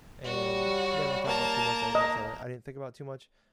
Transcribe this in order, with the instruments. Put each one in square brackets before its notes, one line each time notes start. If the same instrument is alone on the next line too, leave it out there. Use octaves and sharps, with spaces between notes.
[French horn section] G3 C#5 [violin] F#4
[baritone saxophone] A#3 [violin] A5 A#5
[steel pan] D#5